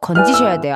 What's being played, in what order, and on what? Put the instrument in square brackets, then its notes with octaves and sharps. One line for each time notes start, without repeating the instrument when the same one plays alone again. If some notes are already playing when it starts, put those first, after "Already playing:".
[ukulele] E4 B4 D5 G#5 [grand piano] F6
[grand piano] E6